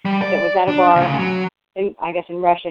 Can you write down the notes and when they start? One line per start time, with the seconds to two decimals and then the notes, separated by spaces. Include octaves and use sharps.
0.05 G3
0.22 D5
0.68 D4
0.95 D2 C#3
1.19 F#3